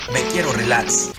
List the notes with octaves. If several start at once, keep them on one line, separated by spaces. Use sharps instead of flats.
B4
F#3 A3 A4
F#3
G#3
D4
B2 G#4